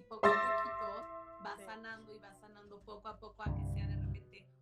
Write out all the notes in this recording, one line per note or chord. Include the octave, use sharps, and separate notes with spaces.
E5 C6 D6 E6 A6 A#6
C2 G2 D3 E3